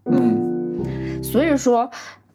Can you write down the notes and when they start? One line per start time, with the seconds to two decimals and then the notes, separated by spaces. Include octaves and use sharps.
0.06 D3 F3 B3
0.78 C2 C3 E3